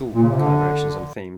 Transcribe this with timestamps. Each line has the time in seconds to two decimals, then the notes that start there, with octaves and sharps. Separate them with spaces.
0.14 A#2
0.21 C#3
0.29 C3
0.36 D3